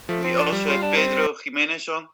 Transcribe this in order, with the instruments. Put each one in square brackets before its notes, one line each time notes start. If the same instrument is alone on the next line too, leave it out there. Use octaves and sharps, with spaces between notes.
[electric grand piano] F3 [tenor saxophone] A3
[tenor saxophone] C4
D4
[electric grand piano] G3
[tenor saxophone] F4
D4
C4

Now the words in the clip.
we also had Pedro Jimenez on.